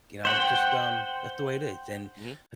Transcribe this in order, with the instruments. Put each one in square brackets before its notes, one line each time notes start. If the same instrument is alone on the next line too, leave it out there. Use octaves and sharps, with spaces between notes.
[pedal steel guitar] C5 F#5 G5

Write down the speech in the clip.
You know, it's just um that's the way it is. And Mhm. I